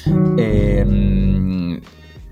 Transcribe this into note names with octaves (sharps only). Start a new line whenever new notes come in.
D#3 F3 F#3
F#1 A#2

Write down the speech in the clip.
E, ehm,